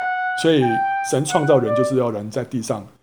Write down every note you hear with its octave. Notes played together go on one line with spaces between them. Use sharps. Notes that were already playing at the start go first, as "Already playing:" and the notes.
Already playing: F#5
G5
F#5
D5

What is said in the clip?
所以神创造人就是要人在地上